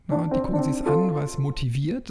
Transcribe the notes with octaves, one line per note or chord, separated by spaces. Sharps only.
D4
C4
D4
C4
F4 A4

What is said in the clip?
Ne? Die gucken sich es an, weil es motiviert.